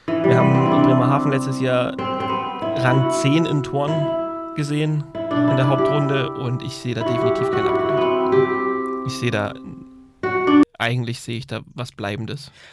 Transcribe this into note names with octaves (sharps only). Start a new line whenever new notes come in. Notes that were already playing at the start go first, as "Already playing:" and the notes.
E3
G3
B3
C4
E4
D4
C4
C4
B3
E4
E4
F#4
E4
E4
D4
E4
E4
G4
E4
F#4
G4
G4
F#4
E4
F#4
E4
B3 C4
G4
F#4
D4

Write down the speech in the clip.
Wir haben in Bremerhaven letztes Jahr Rang 10 in Toren gesehen Mhm. in der Hauptrunde und ich sehe da definitiv kein Upgrade. Mhm. Ich sehe da eigentlich sehe ich da was Bleibendes.